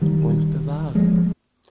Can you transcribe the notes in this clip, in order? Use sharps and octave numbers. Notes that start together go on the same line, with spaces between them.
D#3 G3
F3 G#3